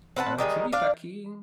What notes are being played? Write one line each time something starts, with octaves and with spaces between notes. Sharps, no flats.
C4 B4 F#5 A5
D#3 G3 G#3 D#4
D4 D5 F5